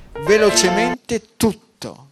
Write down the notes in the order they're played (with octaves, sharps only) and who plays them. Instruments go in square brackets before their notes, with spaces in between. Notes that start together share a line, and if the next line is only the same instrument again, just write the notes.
[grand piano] A#4
C5
D5
[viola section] F3 A#3 F4 A4 [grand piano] C5 E5
[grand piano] F5 A5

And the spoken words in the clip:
velocemente tutto.